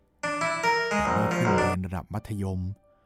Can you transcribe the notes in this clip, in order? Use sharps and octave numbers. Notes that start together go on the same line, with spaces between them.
D4
E4
A#4
G#3
A#1
F3
B1
D4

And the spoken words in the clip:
แต่เมื่อขึ้นเรียนระดับมัธยม